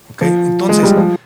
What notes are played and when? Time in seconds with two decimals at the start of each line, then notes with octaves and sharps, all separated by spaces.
0.21 F3
0.69 G#3
0.83 G3
0.97 F3